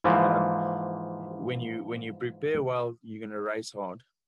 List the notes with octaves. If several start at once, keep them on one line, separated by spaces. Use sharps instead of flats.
G#2 E3 F3 A#3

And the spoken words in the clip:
Um, when you when you prepare well, you're gonna race hard,